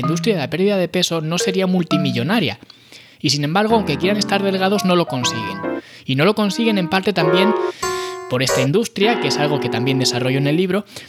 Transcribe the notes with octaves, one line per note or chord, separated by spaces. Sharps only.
E3
A#4
F#3
E2 G3
C3 G3 A3 D4
F5 C#6
D#5 F#5
G2 E3 B5 C#6 G6
C4 D4 E4 F4 A#4 C5
D#4
F4 F#4 G#4 A#4 C#5 D#5
F4 F#4 F5
G4 A#4 B4 C#5 D#5 F#5
B3 F4 F#4 G#4